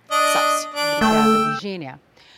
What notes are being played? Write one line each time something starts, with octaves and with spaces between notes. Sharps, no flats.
D4 D#5
D4
A3 G5 E6